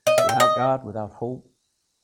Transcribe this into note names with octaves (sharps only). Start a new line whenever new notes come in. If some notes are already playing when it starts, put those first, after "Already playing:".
D#5
E5
G5
D#5